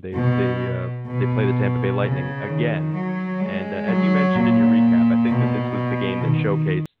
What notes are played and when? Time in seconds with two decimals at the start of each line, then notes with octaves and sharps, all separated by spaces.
0.14 B2
1.07 B2
2.02 C#3
2.47 D#3
2.94 F#3
3.41 G#3
3.88 F#3
4.35 A#2
5.27 B2
6.21 D#3